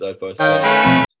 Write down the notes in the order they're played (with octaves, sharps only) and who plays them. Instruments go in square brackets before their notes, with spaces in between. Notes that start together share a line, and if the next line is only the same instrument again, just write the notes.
[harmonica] D#3 G5 [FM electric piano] C#5 F5
[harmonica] A3 C#4 B4
[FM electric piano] B2 F3 C4